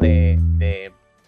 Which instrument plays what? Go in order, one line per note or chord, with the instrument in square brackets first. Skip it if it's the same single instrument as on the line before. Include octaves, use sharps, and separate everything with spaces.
[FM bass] E2